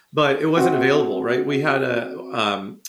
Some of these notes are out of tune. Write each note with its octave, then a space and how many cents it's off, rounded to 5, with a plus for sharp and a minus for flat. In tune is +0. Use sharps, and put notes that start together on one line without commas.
C4 +0 F#4 +0 E5 -35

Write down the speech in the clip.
but it wasn't available, right? We had a um,